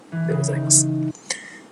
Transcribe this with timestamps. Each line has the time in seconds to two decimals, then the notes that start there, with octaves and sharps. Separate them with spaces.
0.12 E3
0.29 C#3
0.48 D#3